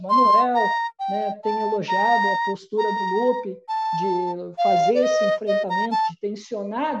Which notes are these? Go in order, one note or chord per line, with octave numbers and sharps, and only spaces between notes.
C6
A#5
G5
A5
A#5
A#5
A5
F5
D5
D#5
D#5
A#5
A5